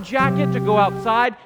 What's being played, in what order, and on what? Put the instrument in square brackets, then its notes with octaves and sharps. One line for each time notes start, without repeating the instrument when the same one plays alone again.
[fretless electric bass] C3 F#3 [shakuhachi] G4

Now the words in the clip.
jacket to go outside,